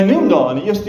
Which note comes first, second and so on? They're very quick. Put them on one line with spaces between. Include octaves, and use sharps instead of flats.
G4 B4 A3 D#4 D4